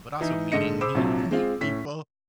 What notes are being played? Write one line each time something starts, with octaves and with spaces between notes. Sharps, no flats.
E3 D#4
G#2 D3 D#5 C#7
G#4 C5 B5 D6 E6
A#1 C3 F3 F#3
G#3 C4 F4
A2 C#4 B6